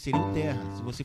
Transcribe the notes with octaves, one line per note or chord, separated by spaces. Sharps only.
G2 A5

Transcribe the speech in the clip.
seria o terra, se você